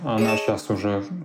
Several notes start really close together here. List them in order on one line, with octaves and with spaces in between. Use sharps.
G#4 C#5 D#5 A5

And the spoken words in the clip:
Э, Она сейчас уже